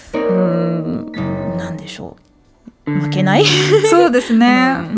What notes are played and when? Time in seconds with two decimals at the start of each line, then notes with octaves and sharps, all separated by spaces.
0.13 A#3 C4 D#4 A#4 C#5 D5
1.14 F#1 D#4 A6 B6
2.87 D3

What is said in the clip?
ううーんなんでしょう負けない。そうですね、うん。